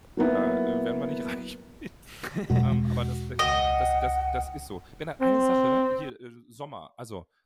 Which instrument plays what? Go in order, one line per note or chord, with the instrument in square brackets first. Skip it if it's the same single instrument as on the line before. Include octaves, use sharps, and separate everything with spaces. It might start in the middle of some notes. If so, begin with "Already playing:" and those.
[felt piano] F#3 A#3 B3 E4
[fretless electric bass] E2 B2 G#3 [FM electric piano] F#4
[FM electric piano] C#2 G5 [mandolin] D#5 [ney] F#5
[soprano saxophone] C4